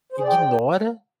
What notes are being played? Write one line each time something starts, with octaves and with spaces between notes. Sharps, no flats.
C5
G#4
D5
G5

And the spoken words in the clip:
ignora